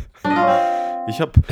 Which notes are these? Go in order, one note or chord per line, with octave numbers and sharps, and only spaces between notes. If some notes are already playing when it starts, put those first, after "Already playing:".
D4
D#5
F4
C#4
C4